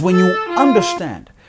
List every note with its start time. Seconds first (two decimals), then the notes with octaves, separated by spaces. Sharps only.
0.12 A4
0.49 F4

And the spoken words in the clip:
when you understand